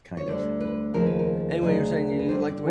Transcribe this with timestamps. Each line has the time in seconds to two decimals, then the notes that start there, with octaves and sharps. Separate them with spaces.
0.17 C#5
0.26 D2 D3 G3 C5
0.60 B4
0.94 D#2 C#3 F3 A#4
1.06 B4
1.19 A#4
1.61 D2 C#3 F#3 D#5
2.09 A#4
2.19 B4
2.29 G2 D3 G3 C5
2.48 D5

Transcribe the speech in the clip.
kind of. Anyway, you're saying you, you like the way